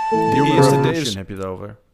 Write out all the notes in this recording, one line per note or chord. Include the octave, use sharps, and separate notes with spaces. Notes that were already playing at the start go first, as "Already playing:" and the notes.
Already playing: A5
E3 A3
C#3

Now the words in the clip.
De Human eerste Revolution heb je het over.